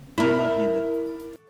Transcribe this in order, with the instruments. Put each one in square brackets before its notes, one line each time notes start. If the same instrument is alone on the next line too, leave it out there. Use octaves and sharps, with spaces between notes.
[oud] E4 A#4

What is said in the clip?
e uma vida.